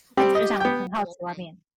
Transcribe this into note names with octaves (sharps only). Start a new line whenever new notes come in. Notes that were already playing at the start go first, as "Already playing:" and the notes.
G3 C4 G4
D#5
B3 G5